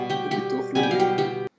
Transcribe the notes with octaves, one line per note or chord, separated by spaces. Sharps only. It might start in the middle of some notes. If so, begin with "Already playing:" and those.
Already playing: B2 G3 B3
G4 G5
G4 G5
B2 G3 B3 G#5
G5
F5
G4 G5
G4 G5